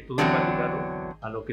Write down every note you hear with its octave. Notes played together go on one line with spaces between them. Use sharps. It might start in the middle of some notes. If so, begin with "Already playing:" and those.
E2 D3 D#3 F#3 C4 D4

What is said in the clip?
todo iba ligado a lo que